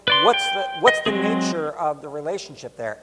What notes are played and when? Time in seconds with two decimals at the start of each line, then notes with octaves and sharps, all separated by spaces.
0.08 B4 D5 C6
0.33 G5
0.87 D#5
1.06 F#3 G#3 C4 G#4